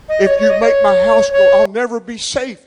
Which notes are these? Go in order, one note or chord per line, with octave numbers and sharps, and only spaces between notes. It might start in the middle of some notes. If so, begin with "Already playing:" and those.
D#5
C#5
C#5
D#5
C#5
C#5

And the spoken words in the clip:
If you make my house go, I'll never be safe.